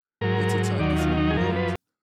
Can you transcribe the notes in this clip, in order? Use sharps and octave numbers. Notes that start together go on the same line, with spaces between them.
G#2 F#3 A#4
D#2 D#3 F#3 D5
F4
D#4
G#4
F#2 F3 A#4
B4